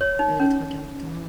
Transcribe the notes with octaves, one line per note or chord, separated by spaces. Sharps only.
C#5
D#4
C#4